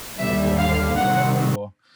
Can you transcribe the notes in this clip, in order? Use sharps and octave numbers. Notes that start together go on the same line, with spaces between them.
D#2 D3 G3 E5
F5
C3 D#3 G3 C4 F#5